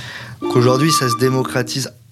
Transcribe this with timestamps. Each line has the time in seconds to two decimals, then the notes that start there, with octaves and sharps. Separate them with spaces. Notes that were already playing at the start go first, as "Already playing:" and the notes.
0.42 D4 F4 A5 D6
0.56 A#3 D#4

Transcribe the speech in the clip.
Qu'aujourd'hui, ça se démocratise